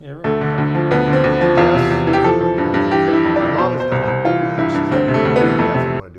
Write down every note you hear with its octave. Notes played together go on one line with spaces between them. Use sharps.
D2 A3
D3
D2
F3
D2 B3
D3
C4
D2
F3
E2 F4
C3
E2
E3
G4
F3 A4
F3
G2
G2
E3 G4
E3
E4
F2
F2 D5
B2 C5
B2 C5
C2
C5
C2
E3 F4
E3
G2 E4
G2
D2 C4
C3
A3
D2
B3
E3
F2 A3
C3